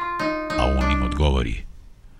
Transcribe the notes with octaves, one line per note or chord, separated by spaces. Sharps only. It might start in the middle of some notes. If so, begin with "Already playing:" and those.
Already playing: F4
D#4
D#4
D4